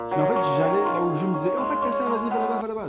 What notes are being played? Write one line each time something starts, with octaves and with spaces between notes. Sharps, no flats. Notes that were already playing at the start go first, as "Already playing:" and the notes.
Already playing: A#2
F#3
C#4
D#3
F4
G#4
C#4
G#3
C#4
G#3
B3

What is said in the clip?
mais en fait, j'allais là où le jeu me disait, Eh, en fait, t'as ça, vas-y, va là-bas, va là-bas.